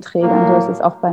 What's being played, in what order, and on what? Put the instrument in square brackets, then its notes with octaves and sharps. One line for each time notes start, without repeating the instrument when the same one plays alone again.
[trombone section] A2 F#3 A#3